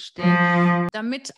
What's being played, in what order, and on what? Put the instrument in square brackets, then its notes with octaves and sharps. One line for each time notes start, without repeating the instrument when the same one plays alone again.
[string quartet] F3